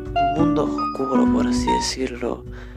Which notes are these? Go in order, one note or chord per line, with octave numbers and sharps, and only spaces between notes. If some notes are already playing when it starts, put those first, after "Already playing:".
F5
D4
D#6
B3
A#5